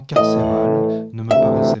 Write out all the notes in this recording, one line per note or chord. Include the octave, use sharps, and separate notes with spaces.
A2 E3 A3 D#5
D2 C3 E3 A3 E5